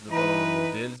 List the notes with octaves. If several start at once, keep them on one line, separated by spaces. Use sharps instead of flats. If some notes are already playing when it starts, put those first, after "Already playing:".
E3 D#4 B4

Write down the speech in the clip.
de eu falar o nome deles,